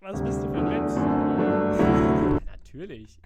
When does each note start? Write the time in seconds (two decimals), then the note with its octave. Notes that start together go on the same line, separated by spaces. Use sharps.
0.14 D2 C3 G3
0.54 E2 D3 F#3 A3
0.96 F#2 D3 F#3 A3 C4
1.38 G2 F#3 A3 D4
1.79 D2 C3 F#3 A3 E4
2.22 D3 A3